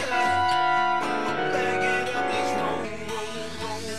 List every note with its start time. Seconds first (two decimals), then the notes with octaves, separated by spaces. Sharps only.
0.11 F4 F5 F#5 B5
1.01 D3 F3 G#3 A3 B3
1.36 D#3 F#3 F#5
2.13 F#3 G#3 B3 C#4 D4 F4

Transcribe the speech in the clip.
Bag it up, let's roll, roll, roll,